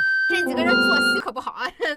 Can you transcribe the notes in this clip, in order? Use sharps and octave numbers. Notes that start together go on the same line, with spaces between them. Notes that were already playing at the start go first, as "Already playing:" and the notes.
Already playing: G6
F4
C4
B3
A3
G3 F6